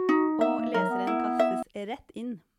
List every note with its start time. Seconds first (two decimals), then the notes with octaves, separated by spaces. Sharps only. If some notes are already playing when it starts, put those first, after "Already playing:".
Already playing: F#4
0.09 D#4
0.41 B3 E5
0.57 A#3
0.74 F#3 A#4
0.90 B3
1.07 E4
1.39 E5